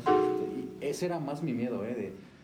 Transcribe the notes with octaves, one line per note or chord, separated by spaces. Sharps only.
D#4 F#4 G#4 A4 F#5 C6